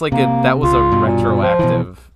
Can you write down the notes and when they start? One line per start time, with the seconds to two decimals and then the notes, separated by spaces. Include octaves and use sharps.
0.12 C3 A#3
0.63 C#2 F4
0.92 G2 B2
1.06 A#2
1.42 F3
1.59 B2 E3